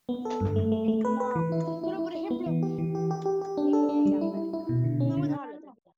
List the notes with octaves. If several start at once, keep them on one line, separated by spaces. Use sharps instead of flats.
B3
A4
G2
A3
A3
A3
B4
B4
E3
E4
E4
E4
E4
E4
B3
E3
G4
E3
G4
G4
G4
G4
D4
A4
D4
G3
E4
E4
E4
B2
D3
C#4
D3